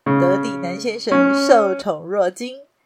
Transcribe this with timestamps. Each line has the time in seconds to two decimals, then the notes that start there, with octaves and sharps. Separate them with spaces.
0.06 C#3
1.11 C#4